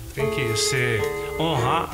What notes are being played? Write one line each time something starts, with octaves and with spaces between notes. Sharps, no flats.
A3 G#4
D3
D#3 F#3 E4